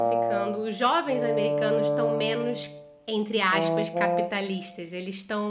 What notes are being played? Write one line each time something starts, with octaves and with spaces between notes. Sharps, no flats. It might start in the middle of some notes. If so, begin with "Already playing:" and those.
Already playing: A#2
D3
E3
F3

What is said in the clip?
ficando, os jovens americanos estão menos entre aspas capitalistas, eles estão